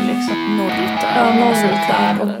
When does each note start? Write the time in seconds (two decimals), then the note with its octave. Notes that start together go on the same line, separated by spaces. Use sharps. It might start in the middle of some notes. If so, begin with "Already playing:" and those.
Already playing: B3 E5
0.28 E4
0.69 A3 D#5 F#5
0.96 E5 G#5
1.10 E4
1.24 D#5 F#5
1.52 E3 E5 G#5
1.71 E5 G#5
1.93 G#3 F#5 A5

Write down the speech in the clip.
liksom Norrut där. ja, norrut där och